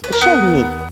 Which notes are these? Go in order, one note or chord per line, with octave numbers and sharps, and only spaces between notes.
B4
A#4
B3